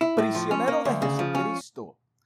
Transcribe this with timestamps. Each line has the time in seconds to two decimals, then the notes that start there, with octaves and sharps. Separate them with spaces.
0.01 E4
0.18 A2
0.35 F3
0.51 C#4
0.68 A#3
0.85 D2
1.02 C#3
1.19 F3
1.35 C#4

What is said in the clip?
prisionero de Jesucristo.